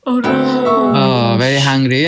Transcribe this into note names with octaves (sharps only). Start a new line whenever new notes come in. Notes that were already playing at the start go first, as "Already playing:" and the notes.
D2 D3 B3 E4 A4 G5
E5 C#6 E6